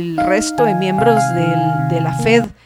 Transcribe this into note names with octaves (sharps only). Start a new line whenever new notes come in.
D#4 F5
D#3 G#5
C3 F5
G#5
F5
D#3
C3
A#3